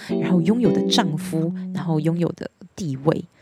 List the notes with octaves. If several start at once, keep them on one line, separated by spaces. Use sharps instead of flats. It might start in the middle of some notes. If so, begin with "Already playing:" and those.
F#3 A#3 E4 G4
G3 C#4 E4 G4 B4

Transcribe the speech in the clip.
然后拥有的丈夫，然后拥有的地位，